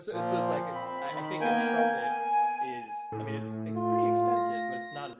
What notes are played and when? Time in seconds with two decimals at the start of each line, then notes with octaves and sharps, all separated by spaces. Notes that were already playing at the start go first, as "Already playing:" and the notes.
0.12 A#2 F3
0.74 C4 B5
1.10 D#3
1.41 A#3 B3 G5 G#5
2.01 G#5
3.12 A2
3.75 F4
4.36 A#6